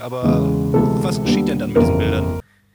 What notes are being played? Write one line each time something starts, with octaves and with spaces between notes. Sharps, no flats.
E2 C#3 E3 G#3 B3
D2 C3 E3 G#3 B3 A4
D#2 D3 G3 B3
G1 F2 C#3 E3 A3 A#4